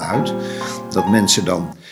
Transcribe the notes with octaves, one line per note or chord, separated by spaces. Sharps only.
A#5
A#2 G3 C4 G#5
C6
G#5
A#5